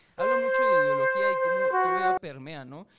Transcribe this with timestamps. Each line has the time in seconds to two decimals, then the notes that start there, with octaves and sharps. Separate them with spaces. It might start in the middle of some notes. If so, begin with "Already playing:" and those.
0.18 C5
1.40 C5
1.71 F#4
2.02 F#4